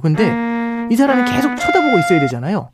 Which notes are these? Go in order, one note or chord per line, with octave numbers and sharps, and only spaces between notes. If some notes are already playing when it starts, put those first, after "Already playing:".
A#3
B3
F5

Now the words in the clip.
근데 이 사람이 계속 쳐다보고 있어야 되잖아요.